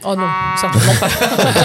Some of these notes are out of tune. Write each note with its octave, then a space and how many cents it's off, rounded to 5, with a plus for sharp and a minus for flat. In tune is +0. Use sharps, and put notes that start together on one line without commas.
F#3 +20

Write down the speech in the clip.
Oh non, certainement pas.